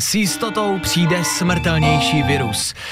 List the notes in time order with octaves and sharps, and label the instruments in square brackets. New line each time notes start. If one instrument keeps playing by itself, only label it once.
[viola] D#3 D4
[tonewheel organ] B5 C6
[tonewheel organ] D#2 A#2 [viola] A5 D6
[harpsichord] A#3 C4 C5
[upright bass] C#2 F#2 [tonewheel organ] G5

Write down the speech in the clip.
S jistotou přijde smrtelnější virus.